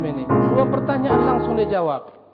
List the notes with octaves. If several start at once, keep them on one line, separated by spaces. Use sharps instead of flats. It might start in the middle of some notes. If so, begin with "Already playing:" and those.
Already playing: C2 C3 D#3 C#4
C2 A#2 G#3 C#4 F4
D#2 D#3 A#3 F4 G#4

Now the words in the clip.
ini. Dua pertanyaan langsung dijawab.